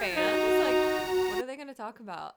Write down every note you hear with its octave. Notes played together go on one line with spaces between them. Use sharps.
D#4 F#4 A#5